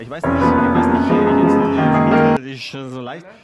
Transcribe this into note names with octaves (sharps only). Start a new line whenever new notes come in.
F1 C#4 C#5
F2 F3 A#3 B3 B4
F1 B3 B4
F2 F3 A#3
F#2
F3 G#3 B3
F#2
F3 G#3 B3
F#2
D#3 A#3
F#2 G#3 G#4
D#3 A#3 A#4